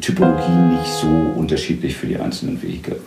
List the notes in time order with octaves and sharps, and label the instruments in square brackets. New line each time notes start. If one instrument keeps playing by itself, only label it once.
[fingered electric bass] D#3 [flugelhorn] G#4 [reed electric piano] B4 F5 F#5 [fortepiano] C5